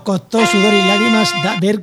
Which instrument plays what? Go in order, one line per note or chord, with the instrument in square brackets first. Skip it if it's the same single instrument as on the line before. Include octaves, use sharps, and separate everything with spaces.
[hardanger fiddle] F4 F5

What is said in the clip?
costó sudor y lágrimas ver